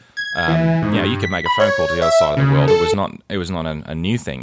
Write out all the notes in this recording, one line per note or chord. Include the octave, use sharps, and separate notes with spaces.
G#6
E3
G#2
G2
B6
B5
C#5
E5
C#3
A4